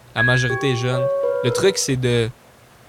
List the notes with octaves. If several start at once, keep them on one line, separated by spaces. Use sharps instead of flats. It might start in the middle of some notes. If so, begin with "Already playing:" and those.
G#6
G4
C#5
B4
A#4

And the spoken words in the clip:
la majorité est jeune. Le truc, c'est de,